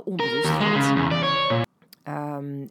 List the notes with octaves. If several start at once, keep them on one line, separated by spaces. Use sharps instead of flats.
A#4
D#2
G#3
C#3
E2
D5
C#5
A#2